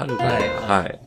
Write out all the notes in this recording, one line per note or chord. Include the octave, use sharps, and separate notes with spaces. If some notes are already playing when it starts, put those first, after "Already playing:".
B4
F4
B4
C5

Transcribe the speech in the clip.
あるかな？はい。はい。